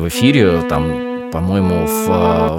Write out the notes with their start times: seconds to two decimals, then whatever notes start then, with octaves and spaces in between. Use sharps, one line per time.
0.12 B3
1.57 A3